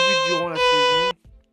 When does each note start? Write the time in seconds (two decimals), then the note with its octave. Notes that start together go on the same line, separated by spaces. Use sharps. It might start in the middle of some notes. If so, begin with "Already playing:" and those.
Already playing: C5
0.57 B4